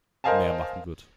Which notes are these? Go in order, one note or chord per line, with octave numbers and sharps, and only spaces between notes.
A#4 C5 D#5 F5 G#5 A5